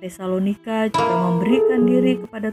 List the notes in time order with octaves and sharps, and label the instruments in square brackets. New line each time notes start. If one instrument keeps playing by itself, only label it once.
[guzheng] A#3 E4
[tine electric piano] G#4 A4
F#3 G#4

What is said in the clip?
Tesalonika juga memberikan diri kepada